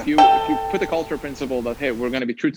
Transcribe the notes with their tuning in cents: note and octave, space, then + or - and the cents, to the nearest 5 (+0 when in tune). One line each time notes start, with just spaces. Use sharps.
A4 +20 G5 +0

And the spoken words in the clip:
if you if you put a culture principle that hey, we're going to be truth